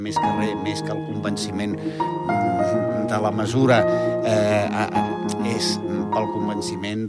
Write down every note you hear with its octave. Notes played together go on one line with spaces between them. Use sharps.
D#3
A#5
G#2 G#5
G#2
D#3
D#3
D#3
D#3
G#2
G#2
G#2
G#2
D#3
D#3
F3 A#5
F3
A#2 F5
F3
F3 D#5
A#2
A#2
A#2
F3
A#2
A#2
F3
F3 D#5
A#2
F3
F3
G#2
G#2
G#2
F3
G#2 G#5
F3
G#2
G#2
F3
G#2
F3
G#2
F3 A#5
F3
G#2
F3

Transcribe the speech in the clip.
més que res, més que el convenciment mm, de la mesura eh, és pel convenciment